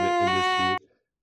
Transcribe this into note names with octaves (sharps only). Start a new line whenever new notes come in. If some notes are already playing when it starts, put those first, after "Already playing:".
Already playing: F4
F#4